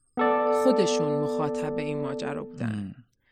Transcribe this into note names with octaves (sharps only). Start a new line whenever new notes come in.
B3 A4 D5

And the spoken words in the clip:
خودشون مخاطب این ماجرا بودن.